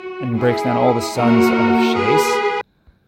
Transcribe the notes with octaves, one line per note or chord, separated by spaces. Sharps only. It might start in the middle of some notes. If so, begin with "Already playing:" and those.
Already playing: F#4
E4 G#4
A#2 A#3 E4 F#4 A#4
G#4 B4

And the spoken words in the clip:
and breaks down all the sons of Shes.